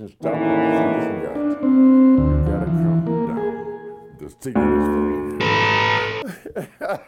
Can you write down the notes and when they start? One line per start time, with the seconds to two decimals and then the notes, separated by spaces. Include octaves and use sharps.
0.22 E2 A2 D#3 E3 A#3 C#4
1.35 D4
1.63 C4
2.17 D2
2.47 F3
2.67 E3
3.07 A#3
3.37 G#4
4.56 D2
5.41 A4 B4